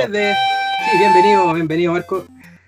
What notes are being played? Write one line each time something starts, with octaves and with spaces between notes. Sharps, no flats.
G5
A5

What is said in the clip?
antes de. Sí, bienvenido, bienvenido, Marco.